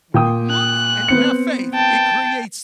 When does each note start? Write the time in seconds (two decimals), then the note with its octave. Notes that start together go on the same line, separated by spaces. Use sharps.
0.14 A#2 G5 D#6
0.51 F#6
1.08 B3 C4 C#7
1.75 G5 A5